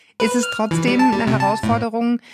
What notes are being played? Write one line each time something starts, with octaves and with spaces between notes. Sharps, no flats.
B4
F6
E3
G3
A5
G3
C3
A5
A2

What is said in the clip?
ist es trotzdem eine Herausforderung.